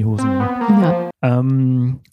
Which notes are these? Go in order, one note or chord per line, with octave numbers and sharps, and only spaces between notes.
C4
B3
A#3
F3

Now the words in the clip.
die Hosen gemacht. Ja. Ähm,